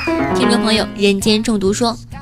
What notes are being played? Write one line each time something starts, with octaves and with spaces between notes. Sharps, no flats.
E4
C#3
F#3
G#3